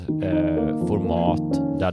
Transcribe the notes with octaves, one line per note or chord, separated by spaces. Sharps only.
D#3
D#4
A#3
F2
A#3
D#3
C#4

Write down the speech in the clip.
eh, format där